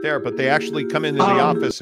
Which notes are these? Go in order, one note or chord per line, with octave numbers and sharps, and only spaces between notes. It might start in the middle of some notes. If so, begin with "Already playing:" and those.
Already playing: E4 F4 G4
G#4
A#3
G4
F4 G4
A#3 G#4
E4 G4